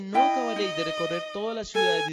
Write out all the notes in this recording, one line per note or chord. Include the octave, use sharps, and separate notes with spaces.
E4 D#5 G5
D#4
A4 G#5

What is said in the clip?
no acabaréis de recorrer todas las ciudades de